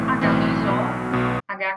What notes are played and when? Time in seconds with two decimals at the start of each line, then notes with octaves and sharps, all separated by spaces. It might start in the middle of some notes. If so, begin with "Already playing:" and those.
Already playing: B1 A2 E3 A3 C4
0.21 B1 A2 E3 A3 C4
0.67 B1 B2 B3
1.12 B1 B2 B3